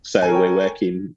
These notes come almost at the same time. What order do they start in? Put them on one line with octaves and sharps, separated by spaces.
G#5 A4 A#4 C#5 G5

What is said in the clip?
so we're working